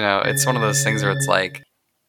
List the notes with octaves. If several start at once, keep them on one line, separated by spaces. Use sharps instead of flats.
C#3 A6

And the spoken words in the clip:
know, it's one of those things where it's like